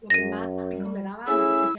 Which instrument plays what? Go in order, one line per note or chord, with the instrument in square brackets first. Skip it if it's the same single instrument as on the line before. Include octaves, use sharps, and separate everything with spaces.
[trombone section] F#2 [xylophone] A#6 D#7
[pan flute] G3
[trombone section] A3 C#4 G#4 [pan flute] E4 [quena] E6